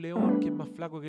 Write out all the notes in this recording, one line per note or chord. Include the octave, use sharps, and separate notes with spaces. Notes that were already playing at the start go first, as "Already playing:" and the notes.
G3 A3 B3 D4 B4